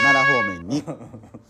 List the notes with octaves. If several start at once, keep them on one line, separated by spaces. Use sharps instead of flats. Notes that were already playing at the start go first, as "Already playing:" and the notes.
Already playing: C#5